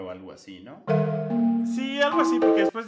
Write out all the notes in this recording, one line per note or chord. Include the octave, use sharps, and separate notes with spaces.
D#3 G3 A4 A#4 E5 F5
A#3
E4 G#5 C6
E4 A4 C5 D#5 G5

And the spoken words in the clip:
o algo así, ¿no? Sí, algo así, porque después